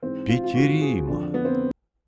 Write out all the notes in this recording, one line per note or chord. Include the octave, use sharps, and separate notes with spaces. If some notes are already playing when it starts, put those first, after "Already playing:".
G#2 E3 C4
F4
F4
G#2 E3 F#4
G#4
F2 D3 F3 D4
B3
C4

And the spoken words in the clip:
Петерима.